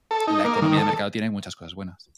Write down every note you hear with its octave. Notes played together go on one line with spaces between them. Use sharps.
A4
D#4
A#3
D#3
A4